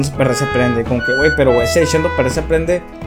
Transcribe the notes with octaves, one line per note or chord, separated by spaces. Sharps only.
G#4
F#6
E5
B4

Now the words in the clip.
perder se aprende. Como que, güey, pero ese perder se aprende,